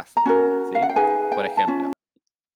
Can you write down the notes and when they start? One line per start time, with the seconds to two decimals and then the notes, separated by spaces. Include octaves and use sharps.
0.17 A#5
0.26 C#4 F#4 A#4
0.75 F5
0.82 F#5
0.89 G5
0.96 D#4 G#4 B4 G#5
1.32 G5
1.57 A5
1.68 C#4 F4